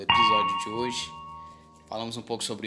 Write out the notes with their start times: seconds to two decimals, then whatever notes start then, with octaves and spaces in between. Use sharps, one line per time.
0.10 A#5 C#6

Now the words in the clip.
episódio de hoje. Falamos um pouco sobre